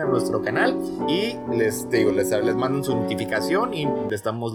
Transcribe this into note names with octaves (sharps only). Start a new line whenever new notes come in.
F#3 C#4 E4 G4
F#3 C#4 E4 G4
B2 G3 D4 A4
B2 G3 D4 A4
F#3 C#4 F#4
F#3 C#4 F#4
F#3 C#4 F#4 A4
F#3 C#4 F#4 A4
B2 A3 D4 G4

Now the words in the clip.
a nuestro canal y les digo, les, les mandan su notificación y estamos